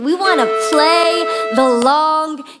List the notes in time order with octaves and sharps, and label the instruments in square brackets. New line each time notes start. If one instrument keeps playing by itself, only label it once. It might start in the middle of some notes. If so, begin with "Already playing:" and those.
[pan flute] A4 [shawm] E5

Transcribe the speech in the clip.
We want to play the long